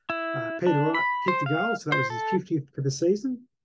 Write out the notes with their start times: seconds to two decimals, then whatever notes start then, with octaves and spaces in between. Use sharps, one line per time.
0.10 E4
0.67 D4
0.94 B5
1.28 C5
1.46 F5
1.92 C5
2.10 A4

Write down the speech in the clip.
uh, Peter Wright kicked a goal, so that was his 50th for the season.